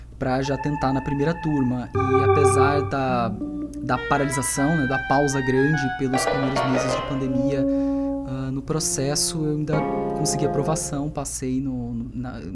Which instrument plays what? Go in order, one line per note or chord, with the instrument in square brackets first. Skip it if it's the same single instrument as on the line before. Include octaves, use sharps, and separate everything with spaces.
[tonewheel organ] A5
G2 G4 G5 D6
F#3
D4
[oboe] A#4
E4
B5
G5
G5
A#5
G#5
F#5
[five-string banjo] E3 G4 G5
D4 B4
G3
A3 A#3 D4 D#4 F#4
B3 A#4 D#5
C4 D4 C5
[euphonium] C#4
[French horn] F3
[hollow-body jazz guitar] D3 G3 C#4 [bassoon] F3 [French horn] G#3